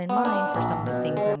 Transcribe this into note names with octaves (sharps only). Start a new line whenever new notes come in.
B3
D4
A#1
B2
G#3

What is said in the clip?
in mind for some of the things that I'm